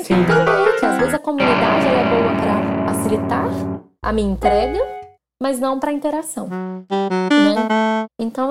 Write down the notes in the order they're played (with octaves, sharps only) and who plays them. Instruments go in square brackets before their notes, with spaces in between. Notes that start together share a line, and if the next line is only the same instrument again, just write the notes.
[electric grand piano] B1 E2
C#2 E3 A#4 G#5 F6 F#6
G4 B4 E5 C#6 D#6
A4 A#4 C5
C4 E4 F#5 G5
E2 G#6
[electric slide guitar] F#2 A2 D3 G3
[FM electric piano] A#1
[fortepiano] G#4 F#5
[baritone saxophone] F#3
G3
F#3
D4
A3
A3